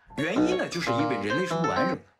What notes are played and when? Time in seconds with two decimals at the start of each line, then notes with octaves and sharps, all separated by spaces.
0.19 C#5
0.36 B1
0.52 C#5
0.72 D6
0.87 A#2
0.99 A#2
1.30 C5
1.51 E3
1.64 A4
1.76 C4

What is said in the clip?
原因呢，就是因为人类是不完整的，